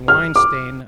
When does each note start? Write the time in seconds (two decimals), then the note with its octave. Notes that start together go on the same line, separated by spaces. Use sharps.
0.08 F6
0.36 D6